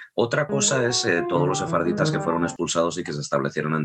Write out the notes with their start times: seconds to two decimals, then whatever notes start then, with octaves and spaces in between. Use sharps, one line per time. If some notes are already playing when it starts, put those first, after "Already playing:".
0.49 G#3
0.68 A#4
0.90 F#4
1.17 F4
1.35 D3
1.51 G4
1.67 E3
1.85 G#3
1.98 D#3
2.13 G3
2.29 A5
2.42 C4